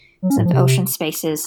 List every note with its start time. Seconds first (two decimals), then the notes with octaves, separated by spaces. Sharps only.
0.22 F#3
0.30 C#4
0.38 A2
0.46 F3
0.53 C3